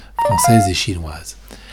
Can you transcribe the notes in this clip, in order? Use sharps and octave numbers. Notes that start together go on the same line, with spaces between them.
A#5
D5
A#5
B5
F5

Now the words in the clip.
française et chinoise.